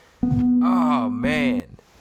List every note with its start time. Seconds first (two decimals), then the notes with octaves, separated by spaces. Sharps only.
0.23 B3
1.24 B3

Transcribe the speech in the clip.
Oh man,